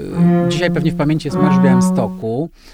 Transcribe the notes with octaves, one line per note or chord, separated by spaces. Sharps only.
F3
F#3